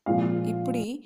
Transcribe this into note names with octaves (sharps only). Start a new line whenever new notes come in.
A#2 F3 G#3 C4 F5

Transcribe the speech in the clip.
இப்படி